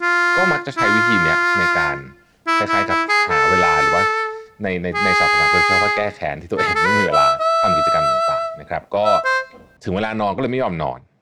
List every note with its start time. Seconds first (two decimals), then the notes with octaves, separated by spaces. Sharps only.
0.02 F4
0.77 E4
0.84 F4
2.47 E4
2.68 E4
2.89 E4
3.09 G#4
3.30 A4
4.95 G#4
6.58 A4
6.67 G#4
6.75 A4
6.86 B4
7.13 E5
7.40 E5
9.04 E5
9.25 C5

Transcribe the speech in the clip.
ก็มักจะใช้วิธีเนี้ยในการคล้ายๆ กับหาเวลาหรือว่าในในในศัพท์ภาษาอังกฤษเรียกว่าแก้แค้นที่ตัวเองไม่มีเวลาทำกิจกรรมต่างๆนะครับ ก็ถึงเวลานอนก็เลยไม่ยอมนอน